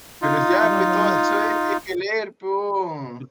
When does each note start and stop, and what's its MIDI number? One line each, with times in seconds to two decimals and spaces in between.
0.22 1.77 63
0.22 1.77 65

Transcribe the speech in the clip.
Pero ya, pues todo eso es, tienes que leer, pues.